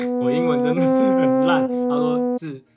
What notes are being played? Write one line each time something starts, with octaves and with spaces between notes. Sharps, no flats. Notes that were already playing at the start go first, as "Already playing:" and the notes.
Already playing: B3
C4
B3